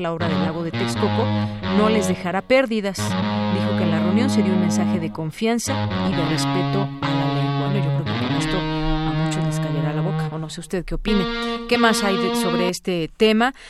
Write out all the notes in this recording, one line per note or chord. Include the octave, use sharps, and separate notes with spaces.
G#2
F#2
A#2
G#2
F#2
G#2
F#2
G#2
G#2
F#2
C#3
D#3
C#3
C#3
G#2
A#2
B2
C#3
D#3
A#3
A#3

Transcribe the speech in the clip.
la obra del lago de Texcoco no les dejará pérdidas. Dijo que en la reunión se dio un mensaje de confianza y de respeto a la ley. Bueno, yo creo que con esto a muchos les callará la boca, o no sé usted qué opine. ¿Qué más hay sobre este tema?